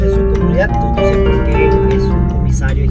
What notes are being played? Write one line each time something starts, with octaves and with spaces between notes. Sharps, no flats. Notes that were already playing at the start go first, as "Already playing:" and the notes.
Already playing: G3 D5
A2
F3
A#2
G3 D5
A2 A#4
G3 A4
A2
F3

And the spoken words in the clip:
de su comunidad, entonces no sé por qué es un comisario